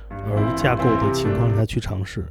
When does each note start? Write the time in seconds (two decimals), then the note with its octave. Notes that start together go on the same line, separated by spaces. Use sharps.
0.10 G2
0.34 E3 C4 E4
0.57 G2
0.79 E3 C4 E4
1.01 C3
1.24 A3 D4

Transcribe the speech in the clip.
而架构的情况，让他去尝试？